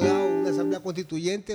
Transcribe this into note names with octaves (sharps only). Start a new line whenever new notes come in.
D4 G4 G#5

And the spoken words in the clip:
dado, una asamblea constituyente